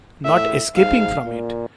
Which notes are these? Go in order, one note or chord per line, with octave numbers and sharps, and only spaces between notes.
A2 E5
G#2 F5
A#2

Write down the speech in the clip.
नॉट एस्केपिंग फ्रॉम इट